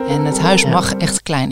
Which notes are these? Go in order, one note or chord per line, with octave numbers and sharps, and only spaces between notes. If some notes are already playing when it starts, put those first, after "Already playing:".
Already playing: C4 A#4
A#4
A4
G3
A#4
G3 C5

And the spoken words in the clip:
En het huis Ja. mag echt klein.